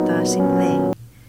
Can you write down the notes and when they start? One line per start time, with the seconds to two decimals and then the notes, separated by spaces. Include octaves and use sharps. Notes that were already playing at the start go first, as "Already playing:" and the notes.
Already playing: A#2 F#3 B3 D#4
0.38 C#4